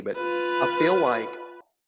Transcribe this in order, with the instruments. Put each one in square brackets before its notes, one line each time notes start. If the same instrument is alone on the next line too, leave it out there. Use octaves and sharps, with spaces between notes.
[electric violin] F4 B4